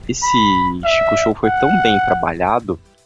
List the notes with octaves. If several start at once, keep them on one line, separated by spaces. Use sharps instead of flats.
B5
E5
F#5